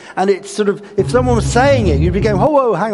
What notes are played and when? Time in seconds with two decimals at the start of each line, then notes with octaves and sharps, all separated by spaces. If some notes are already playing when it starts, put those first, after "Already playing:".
0.99 C#3
1.13 F1
1.29 C2
1.45 C#3
1.64 A2
1.82 D#2
2.05 A#1
2.21 C#3